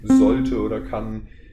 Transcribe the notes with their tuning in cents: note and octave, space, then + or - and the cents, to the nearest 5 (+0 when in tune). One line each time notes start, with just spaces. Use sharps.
C4 +20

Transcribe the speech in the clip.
sollte oder kann,